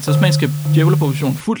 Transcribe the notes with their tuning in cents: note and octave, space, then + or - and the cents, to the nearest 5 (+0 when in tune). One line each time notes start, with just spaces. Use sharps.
D3 +10
D3 +25